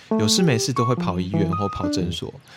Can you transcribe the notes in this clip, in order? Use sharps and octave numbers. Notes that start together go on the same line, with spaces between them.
A3
G4
C#6
F3
E3
D#6
D4
E2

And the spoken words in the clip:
有事没事都会跑医院或跑诊所，